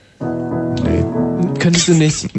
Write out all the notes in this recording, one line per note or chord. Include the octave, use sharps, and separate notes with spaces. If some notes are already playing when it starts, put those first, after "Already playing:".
E2 B2 B3 E4
E2 B2 B3 E4
E2 B2 A3 E4
E2 B2 A3 E4
C#3